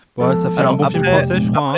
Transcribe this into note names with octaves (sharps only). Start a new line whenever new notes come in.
F3 G#3 B3 A4
B2 G3 A#3 C#4
F2 C3 F3 A3 G4
A#2 F3 G#3 B3 D4